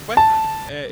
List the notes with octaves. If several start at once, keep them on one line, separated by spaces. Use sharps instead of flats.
A5